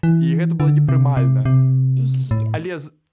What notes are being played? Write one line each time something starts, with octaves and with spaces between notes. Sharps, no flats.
E3
D3
C3
C3
C3
A2